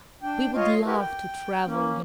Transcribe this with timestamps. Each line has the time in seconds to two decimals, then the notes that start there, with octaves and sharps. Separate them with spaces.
0.23 D4 G5
0.55 F4 C#5 D#5 F5
0.86 E4 F#4 G4 A#4 B4
1.00 G5
1.66 A#3 C#4